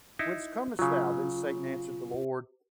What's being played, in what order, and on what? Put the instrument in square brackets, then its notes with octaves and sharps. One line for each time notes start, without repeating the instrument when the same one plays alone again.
[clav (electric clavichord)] D#4 E4
[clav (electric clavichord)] C#3 F#3 [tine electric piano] F4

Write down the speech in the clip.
Whence comest thou? Then Satan answered the Lord,